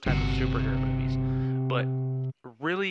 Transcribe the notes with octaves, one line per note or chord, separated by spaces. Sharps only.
G1 C3 F#4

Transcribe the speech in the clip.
type of superhero movies. But really